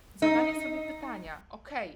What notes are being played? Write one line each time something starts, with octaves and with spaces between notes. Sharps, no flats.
D#4